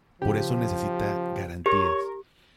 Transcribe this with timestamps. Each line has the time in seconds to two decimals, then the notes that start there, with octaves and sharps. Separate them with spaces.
0.22 C#3 F3 G4
1.66 G4 A#4 C#5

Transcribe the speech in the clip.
Por eso necesita garantías.